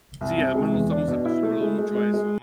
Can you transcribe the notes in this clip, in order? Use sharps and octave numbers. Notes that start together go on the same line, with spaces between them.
C2
C3
G#3
E2
D4
B2
E4
A3
G#3
G#3
G#3
G#3